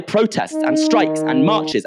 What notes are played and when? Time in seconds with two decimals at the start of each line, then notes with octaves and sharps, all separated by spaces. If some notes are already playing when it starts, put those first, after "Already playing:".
0.53 D#4
1.00 D#3